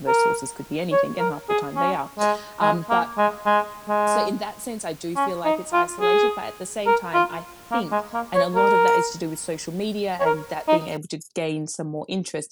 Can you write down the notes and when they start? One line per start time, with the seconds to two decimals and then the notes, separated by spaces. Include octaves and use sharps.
0.08 A#4
0.92 C#5
1.20 A#4
1.49 G#4
1.76 C#4
2.19 G#3
2.62 G#3
2.90 A#3
3.18 G#3
3.46 G#3
3.88 G#3
5.16 C#4
5.45 D#4
5.73 F4
6.01 G#4
6.86 A#4
7.14 F4
7.71 A#3
7.92 G#3
8.14 A#3
8.35 C#5
8.56 A#4
10.20 C#5
10.25 A#4
10.68 D#4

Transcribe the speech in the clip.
Those sources could be anything, and half the time they are. Um, but so, in that sense, I do feel like it's isolated. But at the same time, I think, and a lot of that is to do with social media and that being able to gain some more interest.